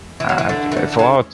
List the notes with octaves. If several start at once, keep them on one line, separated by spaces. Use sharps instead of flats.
E3
F#3
E3
D3
E3
D3
F#3